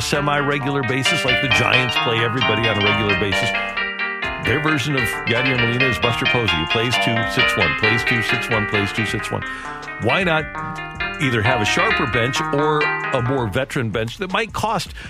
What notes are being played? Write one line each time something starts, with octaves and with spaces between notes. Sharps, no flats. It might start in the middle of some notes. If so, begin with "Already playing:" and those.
Already playing: D3
G3
A#3
G#2
D#4
G3 D5 F5
D4 D5 F5
D3 D#5 G5
D3 D#5 G5
A#5
D#3 F5 G#5
G#3
C3 G5 A#5
D#4 F5 G#5
G5
D#3 D5 F5
G3 C5 D#5
G2 A#4 D5
D5
A#3 G#4 C5
G3 G4 A#4
A#3 G4
C3 F4 G#4
D4 G4 A#4
G3 F4 G#4
C4
G4 A#4
D3
C5
D3 D5
G#4 C5
G3 A#4 D5
A#3 C5 D#5
D#3 F5 G#5
F4 D#5 G5
F3 F5 G#5
G#3 F5 G#5
G2 D5 F5
C4
G#3 A#4 D5
C4 G#4 C5
D3 G4 A#4
D#4 G4
G3 F4 G#4
A#3 G4
D3 F4 G#4
D#4 G4
G#3
C4
D3
D#4
G3 G4
D4
D#3
F4
G3 F4
C4
G#2 F4
D#4
G4
G#3 F4
D#4
D#3
D#3
F3 G4
G#3
D3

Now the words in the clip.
semi regular basis, like the Giants play everybody on a regular basis, their version of Yadier Molina is Buster Posey, who plays two, sits one, plays two, sits one, plays two, sits one. Why not either have a sharper bench or a more veteran bench that might cost